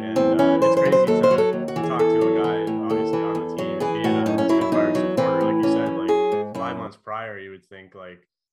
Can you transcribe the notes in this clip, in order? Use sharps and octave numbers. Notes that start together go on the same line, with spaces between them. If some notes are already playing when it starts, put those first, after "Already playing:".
Already playing: A2
E2 C4
E3 C#4
F#2 C5
C5
F#3
C5
D#2 A4
C5
F#3
A4
D#2
F#4
E3
G#4
E2 A4
F#3
E3
A2
D#2 A4
E3
E2
F#3
E3 G#4
A2 F#4
F#2 D#4
C#4
F#3 E4
E4
E2 D#4
F#3
E3 C4
A2
E3 C#4
F#2
F#3 G#4
G#2
F#2 E4